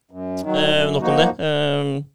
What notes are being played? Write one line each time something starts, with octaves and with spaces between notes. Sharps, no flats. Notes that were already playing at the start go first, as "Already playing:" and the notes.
F#2
D#3 F#3
F#2
F3 A#3 D#4 F#4